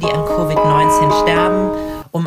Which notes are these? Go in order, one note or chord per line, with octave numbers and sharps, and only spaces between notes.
G#3 C#6
D#4
G#3 B5
D#4
G#3
D#4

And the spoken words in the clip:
die an Covid-19 sterben, um